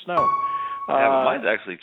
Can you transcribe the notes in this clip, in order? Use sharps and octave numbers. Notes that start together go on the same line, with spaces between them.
C#6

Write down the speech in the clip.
snow. Yeah, uh, mine's actually